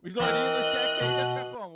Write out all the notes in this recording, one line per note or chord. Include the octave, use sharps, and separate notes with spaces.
E3 C4 A#4 D#5 F#6
B2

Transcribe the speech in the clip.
Os lourinhos no chat aí já fica como?